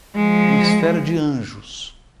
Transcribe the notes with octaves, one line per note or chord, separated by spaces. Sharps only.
F3 G#3